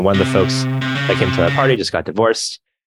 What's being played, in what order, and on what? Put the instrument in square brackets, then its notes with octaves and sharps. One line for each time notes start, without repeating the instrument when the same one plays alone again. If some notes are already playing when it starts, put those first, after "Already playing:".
[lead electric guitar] C3
C3
C#3
C3
C#3